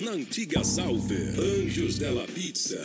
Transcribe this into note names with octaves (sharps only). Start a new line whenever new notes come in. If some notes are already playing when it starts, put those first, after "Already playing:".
B1 G2 C#3 A#3